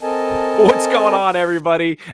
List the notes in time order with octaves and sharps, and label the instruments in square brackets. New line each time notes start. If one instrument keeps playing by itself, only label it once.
[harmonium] C4 A4 A#4 D#5 G#5 A5